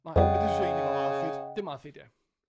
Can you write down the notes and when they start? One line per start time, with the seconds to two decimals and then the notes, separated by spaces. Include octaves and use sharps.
0.16 F2 C#3 G3 D#5 F#5 G5